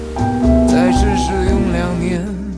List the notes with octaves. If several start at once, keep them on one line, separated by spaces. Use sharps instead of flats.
B2 G5
B2 E5
B2 G5
G5
B2
G#5
B2
G5
A#2 D#5
A#2
A#2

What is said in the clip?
再试试用两年，